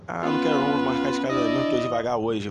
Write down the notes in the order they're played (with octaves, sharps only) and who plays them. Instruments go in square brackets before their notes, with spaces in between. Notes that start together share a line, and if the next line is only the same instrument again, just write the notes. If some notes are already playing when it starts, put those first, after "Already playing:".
[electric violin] B3 B4 [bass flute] C#4 [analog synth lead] F4
[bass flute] D4 [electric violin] E4 D5 [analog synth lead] D#5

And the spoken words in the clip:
Ah, não quero não, vou marcar de casa mesmo, tô devagar hoje.